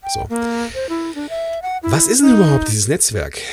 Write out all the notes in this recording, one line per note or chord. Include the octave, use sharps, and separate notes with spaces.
G5
A#3
C5
E4
D4
E5
F#5
E4
D#4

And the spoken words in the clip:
So. Was ist denn überhaupt dieses Netzwerk?